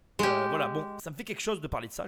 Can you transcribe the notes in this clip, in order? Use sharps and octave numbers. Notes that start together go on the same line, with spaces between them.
G#3 G4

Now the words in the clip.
euh, voilà, bon, ça me fait quelque chose de parler de ça.